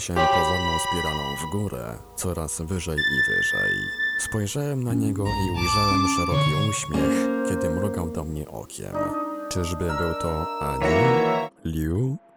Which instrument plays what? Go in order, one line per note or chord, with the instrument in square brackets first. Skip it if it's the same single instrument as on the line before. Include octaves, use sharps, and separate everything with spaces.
[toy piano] F#4 C#5 C#6 [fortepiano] G4 [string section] B5
[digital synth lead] A6
[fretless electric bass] F#1 C3 C#4
[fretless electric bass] A#1 G2 [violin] A#5
[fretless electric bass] F#1 B1 G#2 [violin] A5 D6
[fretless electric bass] C#4
[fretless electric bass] B2 D3 [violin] C#5 C#6
[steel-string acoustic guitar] A#3 [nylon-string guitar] C#4 [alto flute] C5
[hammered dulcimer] D4 D#4
[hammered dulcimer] A#4 [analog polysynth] E6
[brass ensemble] D#3 A#3 [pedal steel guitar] E3 F#4 [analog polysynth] C#5 E5 A#5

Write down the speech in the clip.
się powolną spiralą w górę, coraz wyżej i wyżej. Spojrzałem na niego i ujrzałem szeroki uśmiech, kiedy mrugał do mnie okiem. Czyżby był to Aniu? Liu?